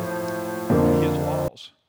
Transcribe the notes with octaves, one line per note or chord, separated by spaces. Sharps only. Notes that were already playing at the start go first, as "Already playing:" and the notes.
Already playing: A2 F3
F2 D3 F3 A#3